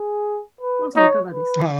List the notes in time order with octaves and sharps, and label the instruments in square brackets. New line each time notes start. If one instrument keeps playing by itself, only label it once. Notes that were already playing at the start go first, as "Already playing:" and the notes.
Already playing: [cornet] G#4
B4
[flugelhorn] D#4 [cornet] C#5
[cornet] B4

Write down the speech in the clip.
本さんいかがですか？